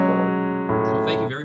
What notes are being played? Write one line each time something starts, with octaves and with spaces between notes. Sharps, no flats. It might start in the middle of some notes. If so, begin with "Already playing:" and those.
Already playing: F#3 G#3 C#4
A2